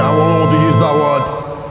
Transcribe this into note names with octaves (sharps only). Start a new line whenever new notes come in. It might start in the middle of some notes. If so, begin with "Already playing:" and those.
Already playing: A2 E3 A3 C5 E5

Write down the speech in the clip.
I won't want to use that word.